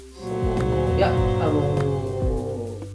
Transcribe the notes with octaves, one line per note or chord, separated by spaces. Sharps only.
A#2 F#3 C5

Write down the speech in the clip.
そのいやあのー